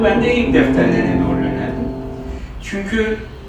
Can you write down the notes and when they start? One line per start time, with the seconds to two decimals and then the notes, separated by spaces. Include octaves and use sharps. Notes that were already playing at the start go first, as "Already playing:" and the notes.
Already playing: D2 B3
0.16 D3
0.47 C3
0.76 F3
1.06 C3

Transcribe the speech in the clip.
Ben de Eyüp defterlerine doğru yöneldim. Çünkü